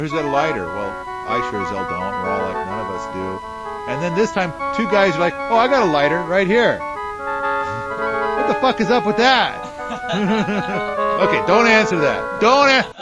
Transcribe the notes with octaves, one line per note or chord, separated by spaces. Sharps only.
E4 C#6
B5
A5
C#4 G#5
G#5
C#4
B5
F#4
F#4
B3 C#6
B5
B3 B5
C#6
B5
B3 B5
C#6
B3 B5
B5
A3 C#6
B5
F#4
A5
A3 B5
C#4
A3
A3
G#4
D4
E4
C#4
C#4 C#6
C#6
C#4
B5
C#4 C#6
G#5
C#4
C#6
F#4 B5
B5
F#4 A5
D4 B5
G#4
D4 A5
A5
D4
C#6
G#4 B5
C#4
A5
G#4 A5
C#4
A3 B5
B5
C#6
G#4
B5
D4 G#5
G#4
G#4
G#3
B3
D4
B3 F#5
F#5
B3
G#5
B3 A5
G#5
B3
G#5
G#3 F#5
D5
G#3 C#5
G#3 B4
A4
B3
G#4
A3 A4
A4
C#4
B4
C#4
A3
B3